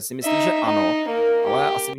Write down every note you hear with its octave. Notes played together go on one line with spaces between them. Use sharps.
D#4 E5
D#4
A#3 A#4
G4